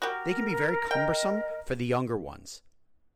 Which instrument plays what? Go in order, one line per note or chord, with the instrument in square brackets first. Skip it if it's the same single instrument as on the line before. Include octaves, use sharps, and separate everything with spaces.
[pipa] F#4 G4 [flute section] A#4
[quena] D#5 [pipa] G5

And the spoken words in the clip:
they can be very cumbersome for the younger ones.